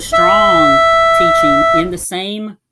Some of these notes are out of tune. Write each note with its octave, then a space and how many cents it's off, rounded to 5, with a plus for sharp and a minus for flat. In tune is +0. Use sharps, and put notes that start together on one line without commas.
E5 +5